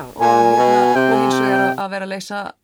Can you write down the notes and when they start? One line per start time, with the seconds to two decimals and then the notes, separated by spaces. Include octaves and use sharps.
0.20 A#2 G#5
0.58 B2
0.95 C3 G5
1.14 G#5
1.33 G5
1.52 G5